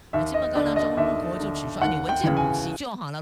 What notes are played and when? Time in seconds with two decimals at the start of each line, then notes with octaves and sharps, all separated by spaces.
0.13 D#2 E5
0.34 D#5
0.55 D3 D5
0.76 D#5
0.97 D#2 E5
1.39 D3
1.81 D#2 F#5
2.09 G5
2.24 C#3 E3
2.37 G#5